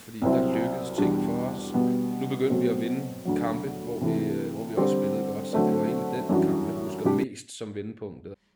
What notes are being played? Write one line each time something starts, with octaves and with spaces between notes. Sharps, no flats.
C2 C3 F#3 C4 E4
E2 B2 G3 D4 G4
B2 G3 B3
B2 F#3 A3 C4
D2 D3 F#3
C3 E3 A3
D3 G3 C4 G4
D3 F#3 A3 C4
F#2 E3 G3 D4 F#4
C3 G3 D4 G4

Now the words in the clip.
fordi der lykkedes ting for os. Nu begyndte vi at vinde kampe, hvor vi, øh, hvor vi også spillede godt, så det var egentlig den kamp, jeg husker mest som vendepunktet.